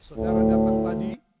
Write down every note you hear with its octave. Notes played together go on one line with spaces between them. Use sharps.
D2 A2